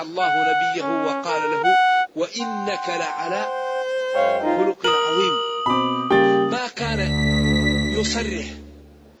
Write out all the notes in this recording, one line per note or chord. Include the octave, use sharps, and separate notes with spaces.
F#5
C#4
A#4
F#5
F#5 G5 C6
C5
F#2 G#3 C#5 F5 G5
D#4 F4
A#4 D#6 F#7
B2 C4 B5 D6
C#3 G3 A#3 G4 G5 A6
D2 B6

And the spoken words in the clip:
الله نبيه وقال له وإنك لعلى خلق عظيم. ما كان يصرح